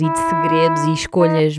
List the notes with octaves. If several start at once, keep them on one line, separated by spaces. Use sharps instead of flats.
E4
D#4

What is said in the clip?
e de segredos e escolhas